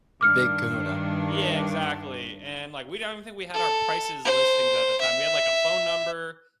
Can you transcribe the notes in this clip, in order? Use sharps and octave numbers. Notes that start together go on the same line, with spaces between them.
G2 D#3 D4 D6 F6 C#7
A4
C5
E5